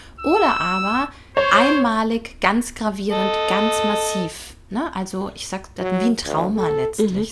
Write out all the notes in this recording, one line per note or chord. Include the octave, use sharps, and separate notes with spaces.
E6
C5 C#5
A4 D#5
F#3
D2
A4